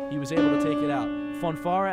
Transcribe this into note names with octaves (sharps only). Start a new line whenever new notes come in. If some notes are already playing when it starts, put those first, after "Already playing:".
Already playing: C#4
D4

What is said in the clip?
he was able to take it out. Fonfara,